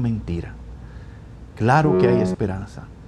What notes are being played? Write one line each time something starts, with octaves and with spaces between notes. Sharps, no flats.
F#2